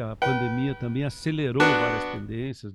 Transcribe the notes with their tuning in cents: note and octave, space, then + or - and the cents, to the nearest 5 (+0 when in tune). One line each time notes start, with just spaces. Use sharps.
B4 -25 G5 -40
B3 +0 D4 +0 F#4 +0